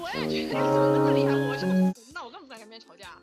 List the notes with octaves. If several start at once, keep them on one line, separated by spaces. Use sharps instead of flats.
D#2
C#3 C4 C#4 D#4
G#5
F#3